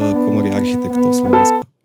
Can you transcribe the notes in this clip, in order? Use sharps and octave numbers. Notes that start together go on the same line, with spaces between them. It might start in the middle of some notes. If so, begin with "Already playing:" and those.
Already playing: D4
B3
B3
B3
A4